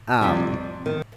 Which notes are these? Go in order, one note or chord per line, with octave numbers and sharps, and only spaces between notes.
F2 C3 G3
D#3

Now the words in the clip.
Um,